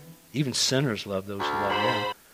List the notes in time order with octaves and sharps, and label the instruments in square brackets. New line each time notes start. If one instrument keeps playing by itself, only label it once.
[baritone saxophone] D2
[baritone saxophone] G#2 [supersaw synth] C5 B5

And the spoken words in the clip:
Even sinners love those who love them.